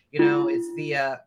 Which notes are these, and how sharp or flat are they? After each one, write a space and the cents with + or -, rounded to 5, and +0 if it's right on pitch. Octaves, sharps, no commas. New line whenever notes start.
F4 -45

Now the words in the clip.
you know it's the uh,